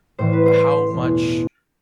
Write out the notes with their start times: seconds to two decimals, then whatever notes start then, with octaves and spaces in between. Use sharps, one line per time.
0.19 A2 E3 C5
0.33 B4
0.46 C5
0.94 E2 B2